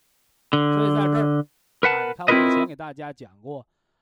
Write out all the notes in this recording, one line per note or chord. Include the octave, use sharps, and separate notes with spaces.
D3
A#4 B4 F#5 A5
C4 E4 F4 A#4 B4 D#5